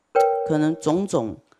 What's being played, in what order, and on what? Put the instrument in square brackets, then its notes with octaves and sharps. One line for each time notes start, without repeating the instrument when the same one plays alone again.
[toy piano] A#4 B4 C#5 G5